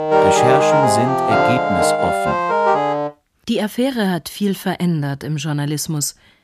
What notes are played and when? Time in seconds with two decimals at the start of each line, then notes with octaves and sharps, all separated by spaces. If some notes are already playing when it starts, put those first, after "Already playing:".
Already playing: D#3
0.11 G3 A#4
0.35 D#3 G#4
0.46 G4
0.58 G#3 G#4
0.71 A#4
0.82 C3 G#4
1.06 F3 G4
1.31 D3 F5
1.55 G#3
1.78 D#3
2.01 G3
2.25 F3 C5
2.49 G#3 A#4
2.66 G4
2.74 D3 G#4